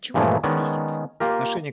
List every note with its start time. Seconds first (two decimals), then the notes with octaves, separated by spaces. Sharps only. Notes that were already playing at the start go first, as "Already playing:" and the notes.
0.14 G2 A#2 E3 F3 G#3 A3
0.44 D#3 G#3 B3 C#4 D5
1.20 A#3 F4 G4 A#4